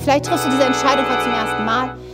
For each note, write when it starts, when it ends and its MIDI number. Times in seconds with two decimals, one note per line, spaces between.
0.26 1.89 62
0.26 1.89 68
0.26 1.89 69
0.26 1.89 71
0.26 1.89 78